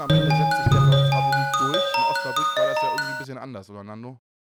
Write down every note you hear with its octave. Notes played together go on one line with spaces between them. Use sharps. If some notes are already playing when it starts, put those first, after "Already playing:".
Already playing: D#6
D#3 C#5
G#5
F#6
A#2
C#3 D#6
C#5
G#5
F#6
D#6
C#5
A#5
F#6
D#6
D#5
A#5
F#6